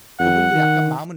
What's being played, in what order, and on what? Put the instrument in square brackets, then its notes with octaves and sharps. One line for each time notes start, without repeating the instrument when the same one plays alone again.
[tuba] F2 [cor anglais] F#5
[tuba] D#3